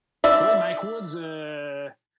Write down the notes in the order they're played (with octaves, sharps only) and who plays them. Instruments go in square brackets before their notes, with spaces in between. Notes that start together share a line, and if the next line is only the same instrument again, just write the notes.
[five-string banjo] D5 E5